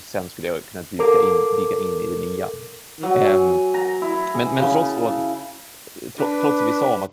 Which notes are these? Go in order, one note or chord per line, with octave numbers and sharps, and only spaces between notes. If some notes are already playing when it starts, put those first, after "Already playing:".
A4 A#4 D6
F#3
G#5
A#5
E4
G#4
C#3
A5
D4 B4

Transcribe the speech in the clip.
sen skulle jag kunna dyka in, dyka in i det nya. Mm. Um, men, men trots, då, trots att vi sa om att